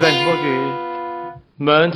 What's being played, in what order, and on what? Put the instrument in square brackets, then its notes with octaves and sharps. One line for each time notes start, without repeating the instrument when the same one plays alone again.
[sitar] B3 F4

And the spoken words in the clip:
fen e, mo gyl, Mae'n